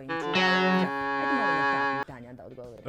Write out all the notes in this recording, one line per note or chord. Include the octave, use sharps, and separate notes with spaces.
E3
D3
C#3 F#3